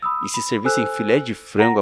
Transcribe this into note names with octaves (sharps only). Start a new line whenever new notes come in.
B5 D#6 E6
B5
A4 C5 G#5 E6 F#6
F#5 A#5 A#6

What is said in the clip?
E se servissem filé de frango